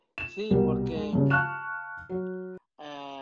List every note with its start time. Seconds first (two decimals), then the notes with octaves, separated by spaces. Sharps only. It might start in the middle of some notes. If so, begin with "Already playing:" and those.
0.18 E7
0.50 C2 B2 G3 A#4
0.95 G#3
1.13 G2 C#3
1.30 F5 A5 C#6 F6 F#6 E7
2.09 F#3